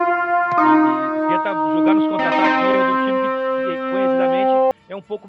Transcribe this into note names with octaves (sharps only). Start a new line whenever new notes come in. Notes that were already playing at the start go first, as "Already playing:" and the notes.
Already playing: F4
D#4
C4
D#4
C4